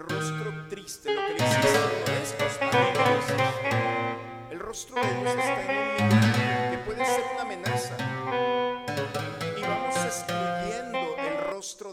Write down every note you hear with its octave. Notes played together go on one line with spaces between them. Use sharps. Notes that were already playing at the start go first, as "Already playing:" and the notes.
D#3
G#4
G4
G#4
B2 D#4
C3
C#3
D3
C#3
C#3 D4
C#4
C3 B3
C4
D3 C4
C#3 B3
C#3
C3 C4
C#4
A#2 C4
B3
B2 C4
B3
C4
C#4
C#4
G#2
A2
A#2
B2
C4
B3
C4
B2
C3
C4
B3
D3
C#3
D3
D#3
E3
F3 C4
F3
F3
C4
C#4
D4